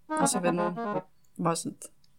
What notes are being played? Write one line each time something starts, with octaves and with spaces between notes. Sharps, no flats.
D#4
A#3 C#4
G#3 B3
G#3 B3
F3 G#3
A#3
G#3
D#3 F#3